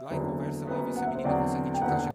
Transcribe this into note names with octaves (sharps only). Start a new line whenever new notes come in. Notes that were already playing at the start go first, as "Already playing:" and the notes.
Already playing: E5
F#1 E2 D3 F#3
F#1 F#2 F#3 B3
F#5
E5
C5
E2 D3 F#3 C4 F#4 D5
G5
F#1 E2 D3 F#5